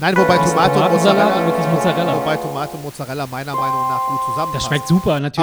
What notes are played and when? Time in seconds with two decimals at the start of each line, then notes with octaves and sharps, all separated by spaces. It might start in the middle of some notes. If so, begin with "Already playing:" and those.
0.16 E2 G#3 A3 C#4 F4 B4
3.54 C5 G5